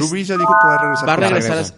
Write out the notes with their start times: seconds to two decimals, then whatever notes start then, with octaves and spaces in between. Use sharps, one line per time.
0.36 D#6
0.40 E5
0.44 A5
0.48 C6
0.52 F#6